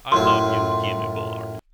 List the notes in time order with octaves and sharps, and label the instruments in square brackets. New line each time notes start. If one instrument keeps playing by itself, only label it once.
[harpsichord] F#2 A2 F4 [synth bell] C6